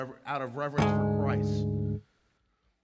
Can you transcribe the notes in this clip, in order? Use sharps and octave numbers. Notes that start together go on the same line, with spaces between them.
D2 G#2 G#3